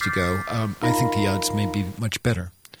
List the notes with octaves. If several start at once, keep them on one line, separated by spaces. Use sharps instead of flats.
D6 F6 G6 A6 B6 C7
D#4 F4 A#4 F5 B5 A#6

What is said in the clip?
to go, um, I think the odds may be much better.